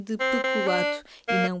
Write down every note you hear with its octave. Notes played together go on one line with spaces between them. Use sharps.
C4
C4
D4
A#3